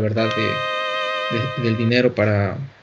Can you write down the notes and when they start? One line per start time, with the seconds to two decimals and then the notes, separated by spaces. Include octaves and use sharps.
0.19 C5 D#5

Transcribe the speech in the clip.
verdad, de, del dinero para